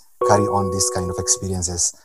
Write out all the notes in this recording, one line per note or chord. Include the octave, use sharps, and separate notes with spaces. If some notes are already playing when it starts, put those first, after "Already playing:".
F#4 B4 C#6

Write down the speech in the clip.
carry on these kind of experiences.